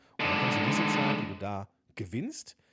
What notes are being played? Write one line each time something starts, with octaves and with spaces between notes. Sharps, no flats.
G#2 D3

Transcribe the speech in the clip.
Und dann kannst du diese Zeit, die du da gewinnst,